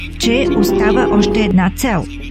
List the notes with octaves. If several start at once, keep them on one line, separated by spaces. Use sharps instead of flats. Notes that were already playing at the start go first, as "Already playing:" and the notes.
G2 F4
F4
E3 G#3 C#4 F4
F#4
G2 G4
G#4
E3 G#3 C#4
G#4
G2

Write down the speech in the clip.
че остава още една цел.